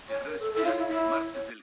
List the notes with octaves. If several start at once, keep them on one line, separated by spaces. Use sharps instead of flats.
C#5
A#4
A4
A4
E4
F4 C#5
E4
E4
C#5